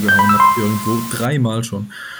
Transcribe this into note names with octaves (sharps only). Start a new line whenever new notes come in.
G6
B5
E6
C6